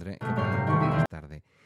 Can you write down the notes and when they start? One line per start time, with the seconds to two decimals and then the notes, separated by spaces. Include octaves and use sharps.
0.21 B2 G#3 A3
0.36 G#2 G3 C#5 F5 G5 C7
0.53 C3
0.67 D#3 G3 A3 C6 C#6
0.80 B2 E4 E5 B6 C7 D#7
0.92 E2 D#3 C4